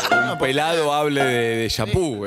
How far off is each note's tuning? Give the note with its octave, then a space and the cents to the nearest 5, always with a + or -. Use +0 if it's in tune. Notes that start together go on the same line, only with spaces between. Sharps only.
F5 +15
F5 +25